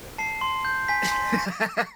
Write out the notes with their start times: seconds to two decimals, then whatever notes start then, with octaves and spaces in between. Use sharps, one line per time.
0.18 A5 C7
0.41 C6
0.65 G6
0.88 G#5 B6
1.12 C6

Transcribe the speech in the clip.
garoto?